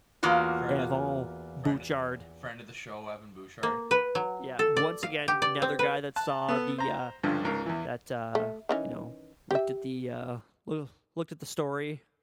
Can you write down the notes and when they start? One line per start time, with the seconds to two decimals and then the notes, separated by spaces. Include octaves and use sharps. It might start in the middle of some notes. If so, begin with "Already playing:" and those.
0.23 E2 A#3 F4 F#4
3.63 A#3
3.91 B4
4.15 F#3
4.59 A4
4.77 D5
5.03 F5
5.28 G4
5.42 D5
5.62 C4
5.79 B4
6.16 A5 F#6
6.49 B3 A4
6.79 C5 A#5
7.23 C#2 G2 D3 F3
7.45 C#2 G#2 A#4
7.66 E2 E3
8.35 A3
8.69 D#3 E3 C#4
9.51 G4 E5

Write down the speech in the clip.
Friend, Evan friend Bouchard. friend of the show, Evan Bouchard. Yeah, once again, another guy that saw the uh, that uh, you know looked at the uh, looked at the story